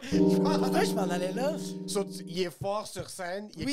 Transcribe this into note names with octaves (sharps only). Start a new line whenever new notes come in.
E3 F#3 D4 D#4 G4 A#4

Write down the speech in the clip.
Pourquoi je m'en allais là? So, tu- il est fort sur scène, il Oui.